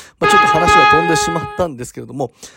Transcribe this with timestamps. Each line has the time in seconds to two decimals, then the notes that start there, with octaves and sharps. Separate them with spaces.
0.24 G#4
0.67 G#4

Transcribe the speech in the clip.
まあちょっと話は飛んでしまったんですけれども、